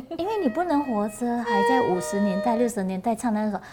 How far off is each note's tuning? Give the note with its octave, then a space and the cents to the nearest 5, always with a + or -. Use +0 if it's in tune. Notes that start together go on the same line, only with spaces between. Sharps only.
D#5 +35
A#4 +20
D#5 -25